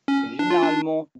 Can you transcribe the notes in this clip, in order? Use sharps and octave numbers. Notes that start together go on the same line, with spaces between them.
C#4
D4
F4
D4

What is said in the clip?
et généralement,